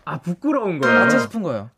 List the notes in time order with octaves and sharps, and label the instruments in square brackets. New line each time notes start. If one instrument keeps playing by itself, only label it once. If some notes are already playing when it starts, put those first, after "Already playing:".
[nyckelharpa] A#3 D#5 [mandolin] C5 [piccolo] F6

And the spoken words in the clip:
아, 부끄러운 거예요. 아차 싶은 거예요.